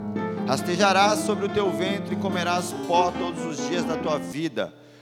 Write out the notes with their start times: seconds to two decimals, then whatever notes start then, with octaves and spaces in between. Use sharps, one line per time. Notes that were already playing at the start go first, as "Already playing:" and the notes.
Already playing: G#2 A3
0.16 F3 A4
0.37 G#2 G4
0.58 A3 F4
0.79 G#2 D4
1.01 F3 D#4
1.16 E4
1.22 G#2
1.34 F4
1.44 A3 F4
1.65 G#2 E4
1.86 F3
2.08 G#2
2.29 F3 F4
2.51 A3 F4
2.72 C#3 G4
2.93 E2 F#4
3.15 F3 C4
3.36 A3 B3
3.58 C#3 B3
3.73 A#3
3.79 E2 C4
3.90 B3
4.00 F3 C4